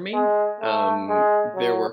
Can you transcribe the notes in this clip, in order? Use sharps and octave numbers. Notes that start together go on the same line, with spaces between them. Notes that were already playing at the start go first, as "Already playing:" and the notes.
G#3
A3
G#3
F#3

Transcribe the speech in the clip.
me. Um, there were